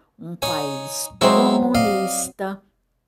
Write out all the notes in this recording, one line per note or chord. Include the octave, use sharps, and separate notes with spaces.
D#4 C#5 G#5
F#3 G#3 C4 D#4 E4 C5
D5 D#5 F5